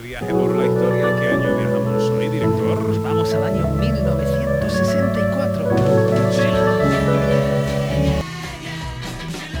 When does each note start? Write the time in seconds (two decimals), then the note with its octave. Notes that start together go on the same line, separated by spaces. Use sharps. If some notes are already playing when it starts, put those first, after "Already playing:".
0.21 B2 F#3 B3 G#4
0.29 E4
0.35 F#4
0.49 A4
0.63 B4
0.76 D5
0.91 D5
1.04 D5
1.18 D5
1.31 B2 G#3 C#4 E4 C#5
1.45 B4
1.58 C#5
1.87 A4
2.41 G#2 E3 A3 E4 A4
2.97 A4
3.10 A4
3.24 C#5
3.32 E5
3.38 D5
3.50 D2 C#3 E3 G#3 E5
3.64 E5
3.79 D5
3.93 C#5
4.05 B4
4.19 C#5
4.34 C#5
4.47 D5
4.61 G#2 F#3 A3 C#5
4.74 C#5
4.88 E5
5.03 D5
5.15 D5
5.66 B4
5.70 A2 F#3 B3 E4 C#5
5.85 A4
5.97 C#5
6.05 D5
6.12 E5
6.25 D5
6.39 C#5
6.53 A4
6.67 D5
6.80 C#2 C#3 G#3 C#4 E5
6.94 D5
7.08 B4
7.17 C#5
7.21 D5
7.90 D2 D3 F#3 C#4